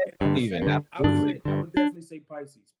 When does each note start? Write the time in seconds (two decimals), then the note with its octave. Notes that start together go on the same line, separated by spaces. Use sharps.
0.21 G2 D3
0.62 G2 D3
1.04 G2 D3 D4
1.45 G2 D3
1.77 D4